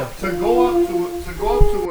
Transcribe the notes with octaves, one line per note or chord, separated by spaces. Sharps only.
F4
G#4